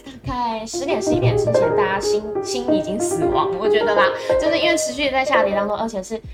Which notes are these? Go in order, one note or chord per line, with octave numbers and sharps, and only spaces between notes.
F4
G4
D#4
F4
G4
G#4
D5
C5
A#4
G#4
G#4
G4
D#4
F4
G4
F4
G4
G#4
A#4
C5
C5
D5
D#5
D5
C5
D5
D#5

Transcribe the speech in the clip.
大概十点十一点之前，大家心心已经死亡，我觉得啦，就是因为持续在下跌当中，而且是